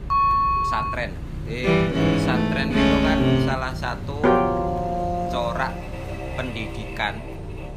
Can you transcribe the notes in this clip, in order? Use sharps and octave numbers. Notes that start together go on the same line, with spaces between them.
C#6
E3 G3
G#2 E3 C#4
A3
G#3 A3 C#4
C3
F3 F#3 B3 F4 G4 G5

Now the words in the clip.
pesantren. Jadi pesantren itu kan salah satu corak pendidikan.